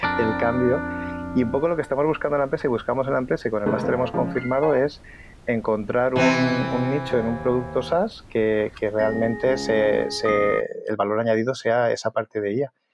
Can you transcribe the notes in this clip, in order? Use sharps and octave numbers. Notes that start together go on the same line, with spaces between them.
F2 D4 A#4 D5
C3 D#3 G#3 A3 B4
F2 A3 B3 C4 F4
C#3 F3 G#3 C#4
F6 B6 C7
C#5 F#5 G#5 B5
C3 E3 C4
D#2
C2 G#4 A#6
C#2
D#1 D#6 C7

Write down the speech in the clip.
el cambio Y un poco lo que estamos buscando en la empresa y buscamos en la empresa y con el máster hemos confirmado es encontrar un, nicho en un producto SaaS que, realmente se, el valor añadido sea esa parte de IA